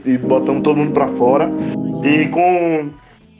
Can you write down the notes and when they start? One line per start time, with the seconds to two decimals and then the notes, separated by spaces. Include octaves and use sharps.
0.23 D#3 G3 C4 D#4
0.57 D#3 G3 C4 D#4
0.91 D#3 G3 C4 D#4
1.25 D#3 G3 C4 D#4
1.59 C3 E3 G#3
1.92 C3 E3 G#3